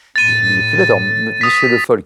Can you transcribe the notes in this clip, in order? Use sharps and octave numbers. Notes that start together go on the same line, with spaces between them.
A2 A6 D#7
D#6 B6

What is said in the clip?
les, plus bêtes. Alors, Monsieur Le Foll,